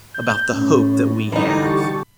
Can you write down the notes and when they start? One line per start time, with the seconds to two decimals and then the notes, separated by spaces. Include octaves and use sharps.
0.14 G6
0.53 A2 C#4
1.32 D3 E3 G3 D#4 A#5
1.65 G4 A5 C#6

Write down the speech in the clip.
about the hope that we have.